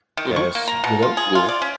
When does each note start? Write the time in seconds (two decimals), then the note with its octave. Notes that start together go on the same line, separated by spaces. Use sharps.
0.17 D#3
0.36 C#6
0.55 A#3
0.68 A#5
0.84 B2
1.02 F4
1.17 G#4
1.35 F4
1.49 D5
1.62 C#4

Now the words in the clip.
que Uh -huh. és Google, Google.